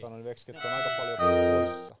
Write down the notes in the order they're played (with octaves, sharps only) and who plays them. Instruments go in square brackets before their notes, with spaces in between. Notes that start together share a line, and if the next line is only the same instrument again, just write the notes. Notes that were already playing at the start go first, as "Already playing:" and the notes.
[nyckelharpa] E5 F#5
[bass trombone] F2 [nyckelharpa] A#4 G5 [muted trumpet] D#5